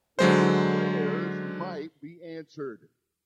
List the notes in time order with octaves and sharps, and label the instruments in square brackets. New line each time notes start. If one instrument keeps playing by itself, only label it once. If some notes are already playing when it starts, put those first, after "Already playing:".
[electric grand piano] D3 F#3 G#3 C5